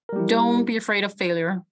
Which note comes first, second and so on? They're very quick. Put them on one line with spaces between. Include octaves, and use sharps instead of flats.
A#4 G3 G4 E4